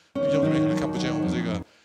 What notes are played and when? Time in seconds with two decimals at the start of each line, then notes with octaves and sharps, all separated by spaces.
0.15 D#2 C#4
0.34 C#4
0.42 D#3 F#3 D#4
0.69 D#2
0.95 D#3 F#3
1.22 F2